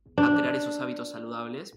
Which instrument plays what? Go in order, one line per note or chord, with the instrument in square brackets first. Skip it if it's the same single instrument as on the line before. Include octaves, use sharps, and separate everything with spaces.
[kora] D4